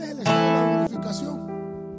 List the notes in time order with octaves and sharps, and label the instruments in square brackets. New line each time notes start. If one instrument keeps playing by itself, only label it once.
[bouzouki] E3 A3 E4 A4